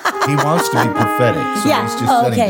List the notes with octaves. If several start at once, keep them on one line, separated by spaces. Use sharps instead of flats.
G4 G#4
G4 A#4
D#4
D4
D#4 G#4
D4
C4 G#4
G#3
A#3
C4